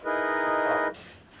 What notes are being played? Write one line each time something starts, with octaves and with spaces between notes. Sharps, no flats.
D#4 E4 G#4 A#4 B4 D#5